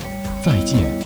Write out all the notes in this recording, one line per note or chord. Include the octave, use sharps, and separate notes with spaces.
G3 C#5
C#5
B3 E4 D#5
G3 C#5